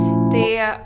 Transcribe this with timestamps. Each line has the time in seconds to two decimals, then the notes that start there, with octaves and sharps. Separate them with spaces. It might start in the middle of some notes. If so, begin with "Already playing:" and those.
Already playing: A#2 F3 A3 C#4 E4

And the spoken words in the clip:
Tai